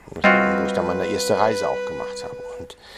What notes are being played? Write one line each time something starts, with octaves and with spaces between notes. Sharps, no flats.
G3 C4 F4 F#4 B4 D#5 C6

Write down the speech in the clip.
wo ich dann meine erste Reise auch gemacht habe. Und